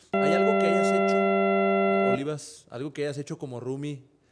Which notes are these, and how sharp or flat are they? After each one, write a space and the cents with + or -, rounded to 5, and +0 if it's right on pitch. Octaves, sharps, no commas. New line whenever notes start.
G3 +0 F5 -45